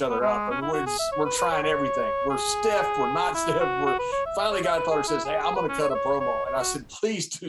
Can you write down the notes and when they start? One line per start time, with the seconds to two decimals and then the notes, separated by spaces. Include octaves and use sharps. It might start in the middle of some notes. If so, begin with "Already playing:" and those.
0.09 B3
0.20 G#3
0.51 C#4
0.62 E4
0.73 F#4
0.86 G#4
0.99 E5
1.12 C#5
1.25 B4
1.38 B4
1.51 C#5
1.64 C#5
2.30 G#4
3.34 E4
3.60 F#4
3.86 F#4
3.99 B4
4.12 C#5
4.25 E5
4.38 E5
4.51 C#5
4.64 E5
4.77 B4
4.91 G#4
5.08 E4
5.25 G#4
5.43 G#4
5.56 B4
5.69 C#4
5.81 C#5
5.90 E5
5.95 C#5
6.20 C#5
6.46 C#5
6.60 F#4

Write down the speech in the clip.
other up. I mean, we're just, we're trying everything. We're stiff. We're not stiff. We're finally Godfather says, "Hey, I'm going to cut a promo," and I said, "Please do